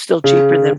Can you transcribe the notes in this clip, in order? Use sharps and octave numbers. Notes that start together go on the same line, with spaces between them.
C#3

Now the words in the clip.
still cheaper than